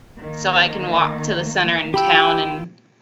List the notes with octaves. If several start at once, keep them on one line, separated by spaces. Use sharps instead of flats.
D#3 A#3
F4 G4 G5 B5 E6